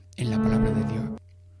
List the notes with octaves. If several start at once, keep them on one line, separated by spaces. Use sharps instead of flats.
C#2 C#3 A3